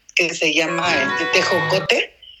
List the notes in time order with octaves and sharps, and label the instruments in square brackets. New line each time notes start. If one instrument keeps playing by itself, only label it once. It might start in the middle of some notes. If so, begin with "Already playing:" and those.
[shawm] C#5
[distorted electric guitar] G#3 F#4 [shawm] C#4
[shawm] F#4 [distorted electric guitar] B4
[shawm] F#4 [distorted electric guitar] D#5 A5
[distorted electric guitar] D#3 B4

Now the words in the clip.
que se llama este, tejocote.